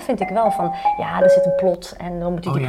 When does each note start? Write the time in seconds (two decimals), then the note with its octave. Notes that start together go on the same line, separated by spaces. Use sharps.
0.22 F#5
0.45 G5
0.85 G#5
1.21 C#5